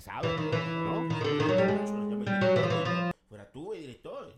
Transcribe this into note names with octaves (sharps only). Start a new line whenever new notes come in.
E3
D#3
E3
D#3
D#3
D3
D#3
F#3
G3
G#3
G3
F#3
E3
F3
E3
F3